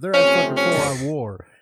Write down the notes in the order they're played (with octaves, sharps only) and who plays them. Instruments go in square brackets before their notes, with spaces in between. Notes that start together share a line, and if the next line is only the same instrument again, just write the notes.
[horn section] C3 F3 A3 C4 C#4
C#4